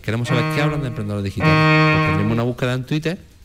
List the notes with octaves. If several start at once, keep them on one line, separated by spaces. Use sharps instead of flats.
D#3
D#3